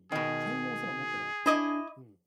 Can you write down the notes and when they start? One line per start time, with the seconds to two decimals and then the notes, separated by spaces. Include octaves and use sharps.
0.12 B2 D#3 G#4
1.46 D4 E4 D#5 D6